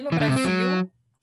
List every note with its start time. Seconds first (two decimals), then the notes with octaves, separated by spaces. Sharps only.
0.12 E3
0.20 D3
0.28 C3
0.36 C4
0.44 F#3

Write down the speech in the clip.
no Brasil